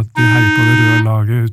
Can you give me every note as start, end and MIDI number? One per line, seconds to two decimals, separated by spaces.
0.16 0.99 63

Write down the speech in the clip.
at de heier på det røde laget